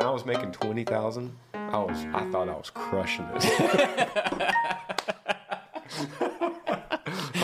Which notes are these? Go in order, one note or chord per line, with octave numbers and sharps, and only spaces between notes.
B4
C4 D#5
G4
G3
G#3
D#2
F#3
A#3 G#4
F5
F#4
A#5 A#6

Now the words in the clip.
I was making twenty thousand, I was I thought I was crushing it. I